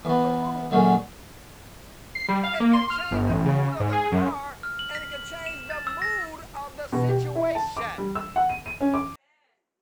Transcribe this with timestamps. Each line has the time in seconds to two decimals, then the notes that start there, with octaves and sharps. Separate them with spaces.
0.05 E2 B3
0.71 F#2 A#2 D3 F#3 G#3
2.15 C7
2.28 G3
2.43 F5
2.60 A#3
2.73 C6
2.90 F6
3.11 G1
3.29 A1
3.45 C#3
3.80 G#2
3.92 G#4
4.12 F#2
4.63 F6
4.79 F#7
4.95 B6
5.12 F#7
5.46 E7
5.70 A6
5.87 E6
6.02 A#6
6.92 B2
7.09 G4
7.35 E4
7.55 A5
7.77 D6
7.98 G3
8.15 E6
8.36 F#5
8.49 D#7
8.66 D#7
8.81 C#4
8.94 D6